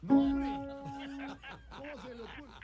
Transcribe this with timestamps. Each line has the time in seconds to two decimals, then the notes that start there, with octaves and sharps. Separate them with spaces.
0.10 C#4